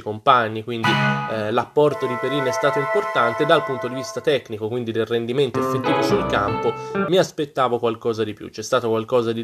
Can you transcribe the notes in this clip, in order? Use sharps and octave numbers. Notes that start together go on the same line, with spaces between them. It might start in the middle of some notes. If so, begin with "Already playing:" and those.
C#2 G#5 B5 D#6 F#6
A4 B4 E5 C6
C3
C#4 E4 G#4 A4 B4
C2 D5
A4
G3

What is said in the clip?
i compagni, quindi eh, l'apporto di Perin è stato importante dal punto di vista tecnico, quindi del rendimento effettivo sul campo, mi aspettavo qualcosa di più, c'è stato qualcosa di